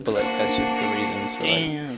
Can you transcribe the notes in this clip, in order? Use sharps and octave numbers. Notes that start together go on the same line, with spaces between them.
A#3 D4 F#4 C5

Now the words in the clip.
But like that's just the reasons for Damn,